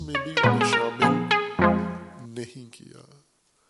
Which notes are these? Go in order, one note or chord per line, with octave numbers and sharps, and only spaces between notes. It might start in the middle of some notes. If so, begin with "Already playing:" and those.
Already playing: D#2
C#5
A#4
A#2 G#3 B3 B4
G#4
A#4
A#2 F3 B3 G#4
G#4
F2 F3 G#3